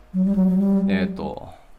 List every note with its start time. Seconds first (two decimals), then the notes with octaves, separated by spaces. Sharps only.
0.14 F#3
0.25 G3
0.35 F#3
0.47 F#3
0.59 G3